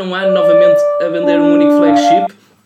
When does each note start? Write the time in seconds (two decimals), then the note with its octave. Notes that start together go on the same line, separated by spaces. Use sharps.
0.22 D5
1.24 D4
1.87 F5